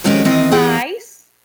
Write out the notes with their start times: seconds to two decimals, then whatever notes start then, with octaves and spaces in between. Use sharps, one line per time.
0.04 F2 D#3 G#3 C#4 F#4 G4
0.25 D#3 E3 C4 D#5
0.51 E2 G4 G#4 F#5